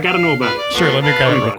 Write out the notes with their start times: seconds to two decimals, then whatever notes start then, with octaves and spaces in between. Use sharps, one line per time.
0.06 F5
0.42 F4 B4 F6
0.58 D5
0.74 F3 A3 B3
1.03 B4 F5 A5
1.25 C#5 D5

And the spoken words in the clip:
got to know about it. Sure. Let me grab Tell it real about